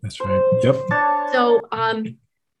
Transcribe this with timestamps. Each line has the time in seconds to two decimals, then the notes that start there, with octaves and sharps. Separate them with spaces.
0.20 C5
0.91 D4 C#5 A5